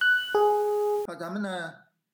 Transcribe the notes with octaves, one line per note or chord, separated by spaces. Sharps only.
F#6
G#4